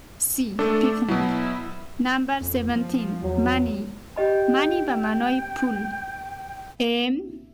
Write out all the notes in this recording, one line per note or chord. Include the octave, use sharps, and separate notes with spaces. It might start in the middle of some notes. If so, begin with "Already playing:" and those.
A3 D4 A4
B2 F#3 E4
F2
F3
E2 F#3
G4 D#5 G5 B5